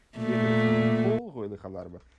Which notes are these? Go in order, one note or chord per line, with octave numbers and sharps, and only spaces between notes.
A#2 A3